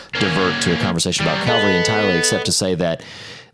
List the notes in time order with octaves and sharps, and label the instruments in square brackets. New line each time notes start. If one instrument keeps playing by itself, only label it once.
[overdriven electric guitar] A#3 C#4
F#3 G3
[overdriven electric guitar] B3 [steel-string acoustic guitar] G#4 A4 D#5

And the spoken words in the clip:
divert to a conversation about Calvary entirely, except to say that